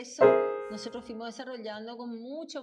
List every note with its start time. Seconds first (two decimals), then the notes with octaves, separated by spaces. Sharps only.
0.21 G#4 A#4 C5 E5